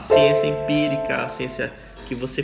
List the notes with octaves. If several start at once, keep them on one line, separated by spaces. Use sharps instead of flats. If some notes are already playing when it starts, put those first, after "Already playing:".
A4 C5 E5